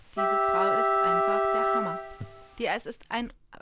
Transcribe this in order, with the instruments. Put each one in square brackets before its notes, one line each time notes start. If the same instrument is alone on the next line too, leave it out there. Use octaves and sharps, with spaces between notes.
[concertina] G4 E5